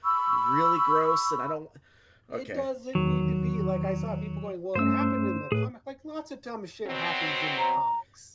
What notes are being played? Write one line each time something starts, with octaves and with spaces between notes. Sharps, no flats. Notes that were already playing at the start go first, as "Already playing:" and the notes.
B5 C#6 E6
E2 D#3 F#3
G2 A3 C#4 C5 E6
A2 G#4 B4
B2 F#3 C4
A#5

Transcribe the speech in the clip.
really gross. And I don't. Okay. It doesn't need to be like I saw people going, well, it happened in the comic. Like lots of dumb shit happens in the comics.